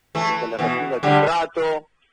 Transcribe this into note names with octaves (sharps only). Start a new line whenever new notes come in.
E3 A3
B2 E3
D3 G3